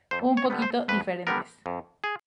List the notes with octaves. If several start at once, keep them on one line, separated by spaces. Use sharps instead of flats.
F2 C5
C#5
D3 G3 B3
C5
F2 B4
D3 G3 B3 A#4
F2
G#4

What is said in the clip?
un poquito diferentes.